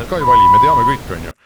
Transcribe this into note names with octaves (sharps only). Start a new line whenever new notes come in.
B5